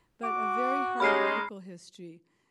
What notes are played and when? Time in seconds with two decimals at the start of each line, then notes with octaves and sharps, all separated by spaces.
0.24 F#4 D6
1.00 G#3 C#4 D#4 G4 B5 F6 C7